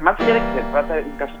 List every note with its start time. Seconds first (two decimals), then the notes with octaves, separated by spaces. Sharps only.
0.19 E3 G3 A#3